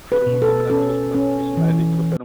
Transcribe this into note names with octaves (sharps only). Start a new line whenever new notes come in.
B4
B2
A4
C#4 A4
C#4
E3